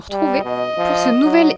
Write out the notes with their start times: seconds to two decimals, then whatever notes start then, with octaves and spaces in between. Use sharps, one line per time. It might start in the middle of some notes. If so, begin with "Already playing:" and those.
0.11 G3
0.44 B2 D#5
0.78 F3
1.24 F#3